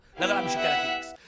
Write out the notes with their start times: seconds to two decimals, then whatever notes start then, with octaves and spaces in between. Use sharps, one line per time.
0.18 B3 E4 G4 F5 G5
0.57 E5 F#5